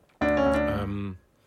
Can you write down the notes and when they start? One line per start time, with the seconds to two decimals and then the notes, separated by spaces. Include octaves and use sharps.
0.21 D2 D4
0.37 C#4
0.46 D2
0.54 D4